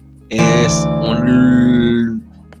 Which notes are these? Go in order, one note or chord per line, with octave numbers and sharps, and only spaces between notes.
D2 E3 D5